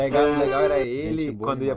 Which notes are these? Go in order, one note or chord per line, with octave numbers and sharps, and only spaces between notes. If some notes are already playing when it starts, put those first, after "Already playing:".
D3
G4